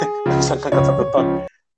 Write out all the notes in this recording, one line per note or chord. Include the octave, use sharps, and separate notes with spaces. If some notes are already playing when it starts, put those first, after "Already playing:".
Already playing: G#4
C#2 C#3 F3
C#2 C#3 F3 C#5
C#2 C#3 F3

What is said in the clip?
bisa ngangkat satu ton